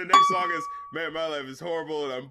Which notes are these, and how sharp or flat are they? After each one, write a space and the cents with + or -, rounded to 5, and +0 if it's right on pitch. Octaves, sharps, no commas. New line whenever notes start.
C#6 +45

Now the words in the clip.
the next song is, man, my life is horrible, and I'm